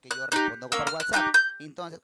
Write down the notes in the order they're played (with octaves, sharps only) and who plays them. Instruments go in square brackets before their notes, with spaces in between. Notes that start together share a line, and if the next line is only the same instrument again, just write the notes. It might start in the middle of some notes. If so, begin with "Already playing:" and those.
[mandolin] F#6
B3 D#4 G4 F#6
A#3 C#4 E6
F6
F#6
A#3 D#4 G4 F#6
G6